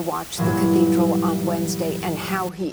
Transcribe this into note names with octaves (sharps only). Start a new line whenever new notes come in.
G2 A#2 E3 F#3